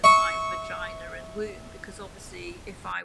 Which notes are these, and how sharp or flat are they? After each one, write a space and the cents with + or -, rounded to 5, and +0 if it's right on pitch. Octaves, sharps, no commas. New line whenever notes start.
E5 -30 C#6 +0